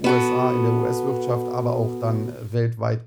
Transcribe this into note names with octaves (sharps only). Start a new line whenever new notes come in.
B3 F#4 A4